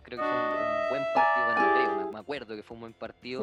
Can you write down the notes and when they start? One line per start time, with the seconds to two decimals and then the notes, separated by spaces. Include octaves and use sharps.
0.18 D4 F#4 D#5
0.56 E5
1.16 D5 G#5 A#5
1.57 E4 G4 G#4 G#5